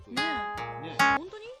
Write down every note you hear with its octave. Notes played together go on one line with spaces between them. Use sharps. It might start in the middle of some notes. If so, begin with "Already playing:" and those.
G#3 G#4
A#2
G#3 C#4